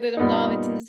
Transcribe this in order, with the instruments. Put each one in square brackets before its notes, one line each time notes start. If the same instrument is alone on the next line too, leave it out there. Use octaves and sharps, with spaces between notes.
[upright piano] A#2 G3 B3 D#4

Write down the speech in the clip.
ederim davetiniz